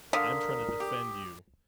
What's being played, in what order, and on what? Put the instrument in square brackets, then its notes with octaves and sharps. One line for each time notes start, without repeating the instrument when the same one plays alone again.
[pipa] D3 [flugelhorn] A#4 [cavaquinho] F5 C6 [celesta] D#6 B6
[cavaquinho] G4